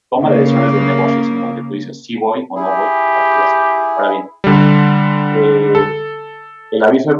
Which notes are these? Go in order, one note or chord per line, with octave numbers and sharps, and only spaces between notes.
C#3 A#3
E4 G4 G#4
D3 G3
A4